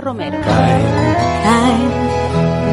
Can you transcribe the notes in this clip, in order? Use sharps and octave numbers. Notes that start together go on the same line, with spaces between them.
D4
D#4
D4
C4
C4
C#4
D4
D#4
F4
C4
C#4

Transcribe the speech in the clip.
Romero. Caen Caen